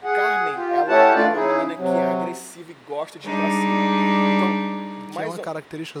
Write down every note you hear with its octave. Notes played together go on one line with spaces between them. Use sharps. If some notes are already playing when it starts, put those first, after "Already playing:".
G#4 F#5
F4 G4
A3 C#4 E4 G4 F#5 A5
A3 D4 F4 D5
C#3 D#4 E4 G#4
C3 F#3
G3 G#3 D4 D#4